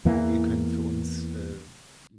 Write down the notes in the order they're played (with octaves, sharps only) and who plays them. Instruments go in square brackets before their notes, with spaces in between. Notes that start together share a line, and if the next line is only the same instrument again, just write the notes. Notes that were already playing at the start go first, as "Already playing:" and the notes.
[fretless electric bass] E2 E3 A#3